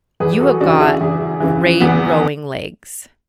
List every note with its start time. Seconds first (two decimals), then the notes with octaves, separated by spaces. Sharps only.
0.20 E2 G#4 B4
0.40 F#4 A4
0.61 C#3 E3 D4 F#4
0.80 E4 G#4
1.01 E2
1.40 C#3 E3
1.80 E2 B3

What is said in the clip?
you have got great rowing legs